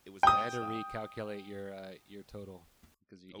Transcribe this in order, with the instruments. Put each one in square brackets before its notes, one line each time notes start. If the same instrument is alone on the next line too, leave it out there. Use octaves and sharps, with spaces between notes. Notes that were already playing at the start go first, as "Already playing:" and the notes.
[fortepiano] G5 D#6